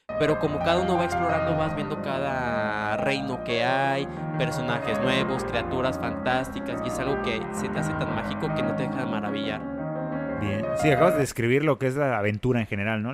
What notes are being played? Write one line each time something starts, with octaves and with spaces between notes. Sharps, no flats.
A#1 D#5
A#1 C5
F2 D#5
F2 G5
F3 F5
F2 G5
C3 F5
F2 D#5
D#3
G#1
G2
F3
D#2
D#2
G#2 D#5
G#1 D#5
G#2 D#5
G#2 G5
A#1 F5
F3 D#5
F3 C#5
C#3
F3
D#2
D#3
D#3
C#3
C#3
C#2 D#5
C#5
F3 C5
A#1 A#4
G#4
A#1 G4
F2 F4
G1 D#4
F2 C#4
C#2 C#4
C#2 C#4
C4
C#2
F3 C#4
A#1 D#4
A#1 F4
C#2 G4
F3
C#2
G1
D#3
G1
G#1
G#1
D#3
D#4
G#2 C#4
D#3 C#4
G#2 C#4
F3
C#3 C#4
D#2 C4
D#2 C#4
D#3 D#4
D#2 C4
D#2 C#4
D#2 C5
F3 C#5
C#3 D#5
D#2 F5
C#3 D#5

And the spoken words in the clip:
Pero como cada uno va explorando, vas viendo cada reino que hay, personajes nuevos, criaturas fantásticas, y es algo que se te hace tan mágico que no te deja de maravillar. Bien. Sí, acabas de describir lo que es la aventura en general, ¿no?